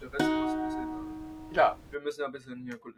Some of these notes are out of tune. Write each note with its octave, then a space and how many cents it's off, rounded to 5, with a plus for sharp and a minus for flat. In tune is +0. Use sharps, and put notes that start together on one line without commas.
D#4 +15 F#4 +15 F#5 +0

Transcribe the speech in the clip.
Der Rest muss ein bisschen. Äh, Klar, wir müssen ja ein bisschen hier.